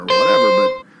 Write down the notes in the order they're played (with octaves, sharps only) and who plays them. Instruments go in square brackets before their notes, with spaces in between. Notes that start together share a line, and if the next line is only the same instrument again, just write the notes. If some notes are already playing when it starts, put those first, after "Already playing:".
[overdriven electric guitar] C5